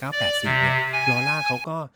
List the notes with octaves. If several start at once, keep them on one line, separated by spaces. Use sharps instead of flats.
D5
C3
G#5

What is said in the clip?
1984 เนี่ย ลอร่าเขาก็